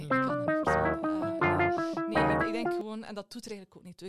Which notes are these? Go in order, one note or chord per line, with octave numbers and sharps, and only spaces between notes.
C4 C5
D4 D5
D#4 D#5
D#2 D#3 F#3 D#4 D#5
E4 E5
D#4 D#5
E4 E5
F#2 D3 F3 F4 F5
F4 F5
E4 E5
E4 E5
D#2 C#3 F#3 D#4 D#5
D#5
E4 E5
F4 F5